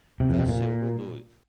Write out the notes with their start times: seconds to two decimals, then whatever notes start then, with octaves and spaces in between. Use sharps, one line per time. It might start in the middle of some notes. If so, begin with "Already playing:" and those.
0.20 C3
0.30 F2
0.39 C3
0.49 A#2